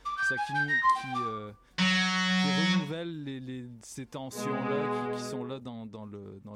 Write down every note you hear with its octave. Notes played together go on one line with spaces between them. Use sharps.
D6
G6
G#5
G6
A#6
C6
G5
D6
F#3
B2 G#3